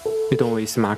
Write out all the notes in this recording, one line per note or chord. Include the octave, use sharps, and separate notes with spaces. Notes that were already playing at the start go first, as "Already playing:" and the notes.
A4